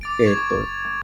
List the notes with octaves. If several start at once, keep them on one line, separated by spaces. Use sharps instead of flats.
D6 A6 D7
C#6 G#6